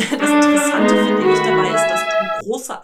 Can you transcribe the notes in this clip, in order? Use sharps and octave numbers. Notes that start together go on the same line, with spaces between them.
C#4 D4
G#3 A3 B3 D#4 A#5 C6
D#3 A3 F#4 B5
E5 G#5